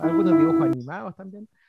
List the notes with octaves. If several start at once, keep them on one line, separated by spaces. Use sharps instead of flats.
E4
E4